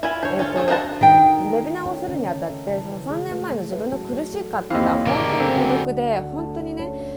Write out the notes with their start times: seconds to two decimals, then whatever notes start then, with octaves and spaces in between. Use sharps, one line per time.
0.03 E4 F4 G#5 B5
0.23 C5 C#5
0.39 C#4 F4 A4 C#5
0.56 A3 D#4 G#4 A4
0.68 F3 F4 A#4 F#5 A5
1.01 D#3 G5
4.70 D#2 E3 C4 D#5 F5
5.06 A#1 C#3 F#3 A#3 G4
5.40 C4 A4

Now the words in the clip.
えっ、ー、と ウェビナーをするにあたってその3年前の自分の苦しかった本当に孤独で本当にね